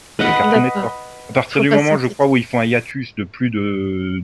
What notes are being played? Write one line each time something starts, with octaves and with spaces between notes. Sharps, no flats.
B4 D#5 F#5